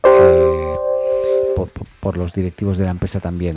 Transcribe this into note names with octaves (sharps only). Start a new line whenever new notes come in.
G4 C5 D5